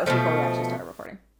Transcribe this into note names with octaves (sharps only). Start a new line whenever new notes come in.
B2 D3 F3 A3